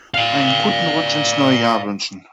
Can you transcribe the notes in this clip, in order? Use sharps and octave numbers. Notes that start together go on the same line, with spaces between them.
D5 F5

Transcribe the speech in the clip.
einen guten Rutsch ins neue Jahr wünschen.